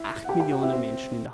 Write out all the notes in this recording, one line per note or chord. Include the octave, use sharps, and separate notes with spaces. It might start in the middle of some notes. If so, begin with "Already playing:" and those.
Already playing: E4 E5
F#5
G4 G5
G4 G5
F#4 F#5
E4 E5
C4 C5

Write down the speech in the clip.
8 Millionen Menschen in der